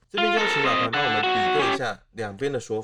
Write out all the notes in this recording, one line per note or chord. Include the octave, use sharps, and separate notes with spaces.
F4
A4 A#4
C4 D#5
A4 F#5
B1 F#4
C#4 G4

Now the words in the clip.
这边就要请老谭帮我们比对一下两边的说法。